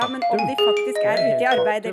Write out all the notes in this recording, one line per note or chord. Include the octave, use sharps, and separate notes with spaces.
D6
F5
G#5
G#4
D7
D#5
E5
B4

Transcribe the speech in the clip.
Ja, Men om de faktisk er, er ute i arbeid faktum.